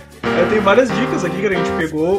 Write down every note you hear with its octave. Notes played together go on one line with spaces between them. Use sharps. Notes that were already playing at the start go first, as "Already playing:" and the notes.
C2 A#2 A#3 G4 A#4
D#2 D#3 C4 G4
G3 C4 G4 A#4 F5